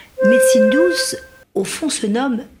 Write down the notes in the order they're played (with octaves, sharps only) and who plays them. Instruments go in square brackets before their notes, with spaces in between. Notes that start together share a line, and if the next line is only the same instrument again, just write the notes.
[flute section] C5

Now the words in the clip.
médecine douce, au fond, se nomme